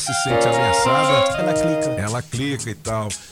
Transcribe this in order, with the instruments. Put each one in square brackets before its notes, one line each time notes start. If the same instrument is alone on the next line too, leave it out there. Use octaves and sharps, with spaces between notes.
[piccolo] F5 [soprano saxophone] G5
[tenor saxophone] A#2 [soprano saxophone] C#4
[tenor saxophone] A#4
C4
[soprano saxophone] C#5
[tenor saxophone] D#3 [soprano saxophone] D#5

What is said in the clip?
se sente ameaçada, ela clica. Ela clica e tal.